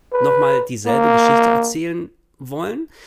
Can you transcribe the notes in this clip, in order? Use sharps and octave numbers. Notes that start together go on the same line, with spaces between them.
B4
A#3